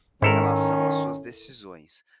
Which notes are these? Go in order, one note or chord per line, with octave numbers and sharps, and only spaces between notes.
G#2 D#3 C#4 E4 A4 A#4